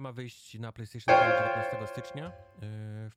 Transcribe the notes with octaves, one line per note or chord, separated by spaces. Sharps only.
F4 C5 C#5 G5